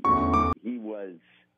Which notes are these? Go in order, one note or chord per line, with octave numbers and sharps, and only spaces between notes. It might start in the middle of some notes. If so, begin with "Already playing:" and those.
E2 D3 A3 C#4 F#4 C#6
D6